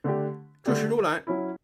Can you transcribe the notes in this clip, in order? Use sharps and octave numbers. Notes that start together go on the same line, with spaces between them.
D3 A3 D4 G4
D3 A3 D4 G4
F#3 C#4 E4